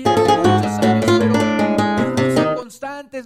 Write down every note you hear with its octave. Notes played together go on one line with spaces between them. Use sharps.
F3 G#4
A4
F3 G#4
G#2 F#4
G#2
A2 F#4
A2
F4
A2
D4
A2
G#3
G#3
C3
C3
D#3 D#4